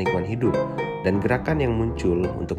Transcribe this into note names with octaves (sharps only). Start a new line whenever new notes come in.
C#2 A#4
C#3 E3 G#3 E4
C5
G#1 A#4
G2 E3
F2
C#3 E3 A#3
G1 C5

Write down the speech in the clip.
lingkungan hidup dan gerakan yang muncul untuk